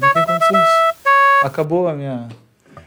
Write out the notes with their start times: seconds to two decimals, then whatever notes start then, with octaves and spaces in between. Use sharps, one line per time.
0.02 C#5
0.15 E5
0.28 E5
0.41 E5
0.54 E5
1.06 C#5